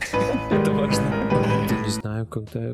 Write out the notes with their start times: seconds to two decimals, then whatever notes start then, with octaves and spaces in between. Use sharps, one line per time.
0.13 A1 B4
0.52 G#2 D#3 G3
0.91 A1 B4
1.12 A#4
1.30 G#2 D#3 G3 B4
1.50 B4
1.69 A2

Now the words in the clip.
Это важно. А, да не знаю, когда...